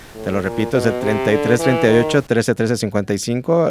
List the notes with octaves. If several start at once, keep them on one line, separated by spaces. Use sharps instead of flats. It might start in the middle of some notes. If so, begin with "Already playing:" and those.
A2
A#2
B2
C3
D3
E3
D#3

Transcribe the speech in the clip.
Te lo repito, es el 33 38 13 13 55.